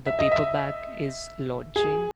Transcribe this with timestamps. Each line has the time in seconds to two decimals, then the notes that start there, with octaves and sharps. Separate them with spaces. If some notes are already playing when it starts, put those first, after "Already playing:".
0.06 E5
0.19 D#5
0.31 E5
1.76 G#4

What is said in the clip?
the paperback is launching